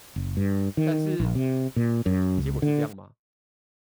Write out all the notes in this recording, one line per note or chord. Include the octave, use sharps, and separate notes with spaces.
F#1
G2
D#3
A#1
C3
A#2
F#2
C#2
D3